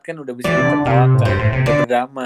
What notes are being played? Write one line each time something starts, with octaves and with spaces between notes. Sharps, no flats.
E3 D5
C3
D3
C3
A2
G2 C5
A2
C3
D3 D5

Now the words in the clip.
kan udah bisa ditertawakan, udah berdamai